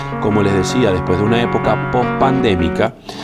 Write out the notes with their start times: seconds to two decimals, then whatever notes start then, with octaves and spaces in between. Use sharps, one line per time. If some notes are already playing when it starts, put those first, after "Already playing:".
Already playing: C#3
0.12 A#3
0.31 C#3
0.50 F#3
0.69 C#3
0.88 C#3
1.08 C#3
1.26 F#3
1.45 C#3
1.64 C#3
1.83 C#3
2.03 A#3
2.20 F#3
2.40 F#3
2.59 F#3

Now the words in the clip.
como les decía, después de una época post-pandémica,